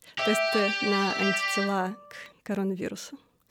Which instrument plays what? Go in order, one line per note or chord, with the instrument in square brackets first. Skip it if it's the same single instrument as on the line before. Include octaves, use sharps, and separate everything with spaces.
[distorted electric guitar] G4 [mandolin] E5
[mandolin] D5
D5
E5
D5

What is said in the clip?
тесты на антитела к коронавирусу.